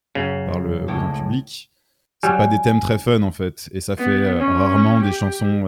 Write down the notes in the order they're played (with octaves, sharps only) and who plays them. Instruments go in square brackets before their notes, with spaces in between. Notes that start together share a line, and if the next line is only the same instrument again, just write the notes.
[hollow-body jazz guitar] F#2 [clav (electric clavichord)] C#3
[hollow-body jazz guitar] C#2 A2
[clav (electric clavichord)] F#3 G3 [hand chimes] G#5
[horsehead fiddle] B3
C#4
G4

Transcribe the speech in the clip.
par le grand public, c'est pas des thèmes très fun en fait et ça fait euh, rarement des chansons